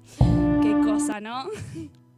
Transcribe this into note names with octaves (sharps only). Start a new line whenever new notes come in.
A#1 D4 F4